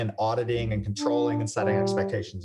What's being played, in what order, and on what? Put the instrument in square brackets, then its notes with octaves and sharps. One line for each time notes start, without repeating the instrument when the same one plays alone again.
[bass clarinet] C2
D4
[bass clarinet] A#2 [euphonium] G3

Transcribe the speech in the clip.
and auditing and controlling and setting expectations